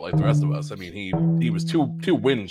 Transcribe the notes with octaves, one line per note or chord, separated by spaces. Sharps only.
D#3
D3
E3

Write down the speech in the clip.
like the rest of us. I mean, he he was two two wins